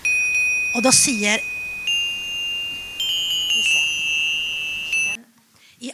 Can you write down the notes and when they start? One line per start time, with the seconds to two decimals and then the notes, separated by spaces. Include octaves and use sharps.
0.05 D#7
0.35 D#7
1.87 F7
3.00 G7
3.09 F#7
3.30 F#7
3.50 F7
3.66 E7
3.71 F7
4.93 E7